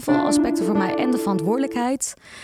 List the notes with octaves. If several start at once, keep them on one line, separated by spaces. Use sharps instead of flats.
D4
F4
E4
A4
D4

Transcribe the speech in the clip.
veel aspecten voor mij en de verantwoordelijkheid.